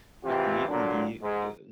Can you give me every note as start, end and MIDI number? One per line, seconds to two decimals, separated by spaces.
0.24 0.66 32
0.24 0.66 48
0.24 0.66 52
0.24 0.66 60
0.24 0.66 65
0.24 0.66 67
0.68 1.05 46
0.68 1.05 50
0.68 1.05 54
0.68 1.05 58
0.68 1.05 62
1.21 1.46 44